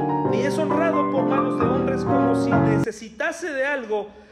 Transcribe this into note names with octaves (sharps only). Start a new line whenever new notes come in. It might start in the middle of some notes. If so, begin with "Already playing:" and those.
Already playing: D3 F#3 A#3 D#4 G5 G#5
A#5
B2 G3 C4
B2 G3 B3 D4 B5
C6
C3 F3 A3 D4
D#6
D6
E2 B2 G3 C4 D#6
A#2 F#3 A#3 C#4
F#2 C#3 E3 A3 F6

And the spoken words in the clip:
ni es honrado por manos de hombres como si necesitase de algo,